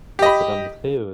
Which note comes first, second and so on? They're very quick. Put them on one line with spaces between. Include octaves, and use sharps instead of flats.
G4 D#5 B5